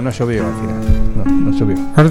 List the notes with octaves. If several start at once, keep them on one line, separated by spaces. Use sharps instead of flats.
A2
C#4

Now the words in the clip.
no llovió al final. No, no llovió. Ahora